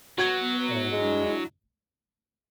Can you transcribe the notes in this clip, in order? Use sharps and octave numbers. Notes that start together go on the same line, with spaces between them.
F#3 B3 F#4 B4 G#6
G#3 D4 E4